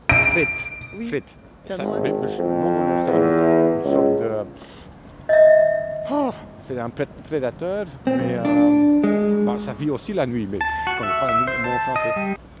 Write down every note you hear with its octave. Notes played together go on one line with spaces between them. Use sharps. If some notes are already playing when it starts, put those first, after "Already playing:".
D7
G#1
F2
E2
C#2
D#5 E5
C4
B1
D4
G#3
A5
F#4
E5
E5
C5
A5
D#5
G3